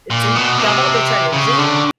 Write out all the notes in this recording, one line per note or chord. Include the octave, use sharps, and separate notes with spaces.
A#2
B2
C3
C#3
D3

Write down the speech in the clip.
D'abord de challenger,